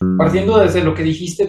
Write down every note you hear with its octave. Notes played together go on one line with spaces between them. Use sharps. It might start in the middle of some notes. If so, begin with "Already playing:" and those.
F#2